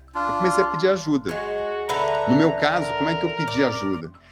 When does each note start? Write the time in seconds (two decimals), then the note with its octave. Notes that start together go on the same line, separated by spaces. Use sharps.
0.15 D4 F4
1.29 F#3 G#3 F#4
1.89 D3 B4 E5 A#5
2.75 A#4
3.48 D5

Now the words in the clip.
Eu comecei a pedir ajuda. No meu caso, como é que eu pedi ajuda?